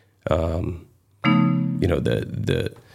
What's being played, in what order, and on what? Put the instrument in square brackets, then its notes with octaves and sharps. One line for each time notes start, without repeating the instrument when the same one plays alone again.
[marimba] C#3 F3 A3 B3 D#4